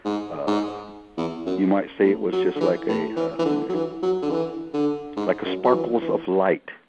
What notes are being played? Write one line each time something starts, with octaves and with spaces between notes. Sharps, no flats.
G#2
G#2
E2
F#2
A2
F#3
D3
E3
A2
E3
E3
D3
F#3
E3
F#3
D3
E3
D3
G#2
F#2
F#3
E3
E3